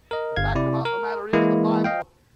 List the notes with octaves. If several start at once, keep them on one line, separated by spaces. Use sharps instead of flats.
A#4 D#5
G1 F5 G#6
C3 E4 D5
A#4
E3 G#3 A#3 E4
D#5 F5 G5